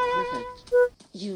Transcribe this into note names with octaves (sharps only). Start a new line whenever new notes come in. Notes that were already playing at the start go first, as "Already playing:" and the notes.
Already playing: B4
B4